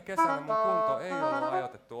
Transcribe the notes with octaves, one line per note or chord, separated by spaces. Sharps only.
E4
C#4
A3
C#4
D#4
C#4
D#4
F#4